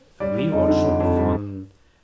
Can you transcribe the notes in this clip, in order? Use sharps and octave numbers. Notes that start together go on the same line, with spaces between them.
G3 D5
G3
F2 D#4
D3
F2
F2
G3